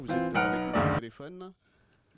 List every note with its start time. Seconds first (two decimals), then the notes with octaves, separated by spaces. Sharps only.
0.08 E3 C4 F4
0.34 B1 D#4 B4 F#5 F6 D7
0.73 F#1 D2 D#3 A#3 D#4 D5